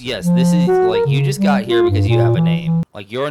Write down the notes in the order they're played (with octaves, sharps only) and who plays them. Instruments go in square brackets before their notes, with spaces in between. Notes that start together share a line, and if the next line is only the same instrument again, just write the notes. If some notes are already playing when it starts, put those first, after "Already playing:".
[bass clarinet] F3
F#4
A#4
C#3
G3
F4
G2
A#2
E3
E3